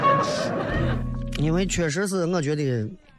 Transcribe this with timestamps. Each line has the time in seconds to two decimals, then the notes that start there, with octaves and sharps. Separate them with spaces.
0.03 C#5
0.69 D1 B2